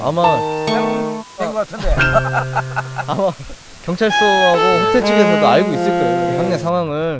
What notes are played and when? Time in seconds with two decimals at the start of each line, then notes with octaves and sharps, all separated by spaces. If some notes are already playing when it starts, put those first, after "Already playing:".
0.24 D#3 A5
0.67 A3 C#6
1.96 C3 F6 G6 E7
4.11 G#5
4.57 A4
5.03 G#3
5.73 F3